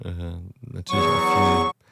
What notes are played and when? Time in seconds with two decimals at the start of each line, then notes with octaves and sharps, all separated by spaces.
0.90 E2 F#3 C#6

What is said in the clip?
Äh, natürlich auch viel,